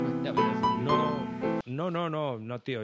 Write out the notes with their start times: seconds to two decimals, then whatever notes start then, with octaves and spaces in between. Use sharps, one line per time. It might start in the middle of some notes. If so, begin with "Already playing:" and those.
Already playing: C3 E3 B3
0.37 B2 F#3 A3 B5
0.63 B5
0.89 B2 F#3 A3 C6
1.41 E3 A3 C4